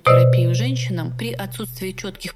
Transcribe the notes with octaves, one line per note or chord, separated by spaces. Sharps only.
B2 C5 D5 D#5 E6